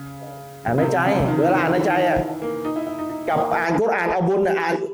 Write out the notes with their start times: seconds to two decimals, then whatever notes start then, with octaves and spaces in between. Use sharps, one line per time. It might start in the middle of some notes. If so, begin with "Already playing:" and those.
Already playing: C#3
0.78 C#3
0.82 C3
1.05 C#3
1.28 D#3
1.37 E3
1.48 D#3
1.57 E3
1.67 D#3
1.78 E3
1.88 D#3
2.42 A#3
2.65 D#4
2.76 E4
2.87 E4
2.99 D#4
3.09 D#4
3.33 A#3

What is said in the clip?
อ่านในใจเวลาอ่านในใจอะกับอ่านกุรอ่านเอาบุญอะอ่าน